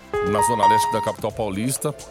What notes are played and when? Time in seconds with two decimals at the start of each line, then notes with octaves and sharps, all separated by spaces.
0.13 G#4
0.39 A#5
0.63 A#5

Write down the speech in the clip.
na zona leste da capital paulista.